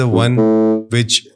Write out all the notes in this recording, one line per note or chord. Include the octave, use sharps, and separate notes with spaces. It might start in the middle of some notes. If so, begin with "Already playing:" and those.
F#2
A2